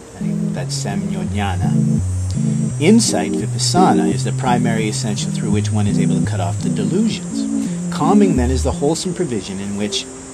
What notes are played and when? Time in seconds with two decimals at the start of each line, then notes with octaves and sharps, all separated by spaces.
0.21 E3 G#3
0.57 C#3
0.92 E3 G#3
1.28 F#2
1.63 C#3 E3 A3
1.98 F#2
2.35 C#3 E3 A3
2.70 B2
3.05 F#3 A#3 D#4 G4
3.41 B2
3.76 F#3 A#3 D#4 G4
4.12 C3
4.47 D#3 G3
4.83 C3
5.17 D#3 G3
5.53 G#2
5.89 D#3 F#3 B3
6.25 G#2
6.59 D#3 F#3 B3
6.95 F3
7.31 A3 C#4
7.66 F3
8.02 A3 C#4
8.37 D#2
8.73 F3